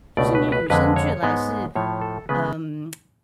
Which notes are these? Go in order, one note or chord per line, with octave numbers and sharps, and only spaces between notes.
C#2 B2 A3 D5
B4
B4
F2 D3 G#3 B4
C#5
G#2 G#3 B3
A2 F3 A3 C#5
A4
C#3 G#3 B3 B4